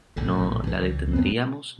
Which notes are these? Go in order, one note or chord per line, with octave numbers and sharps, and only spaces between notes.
A#1 A2 D3
C#2 E3
F2 B3 C4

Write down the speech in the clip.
no la detendríamos,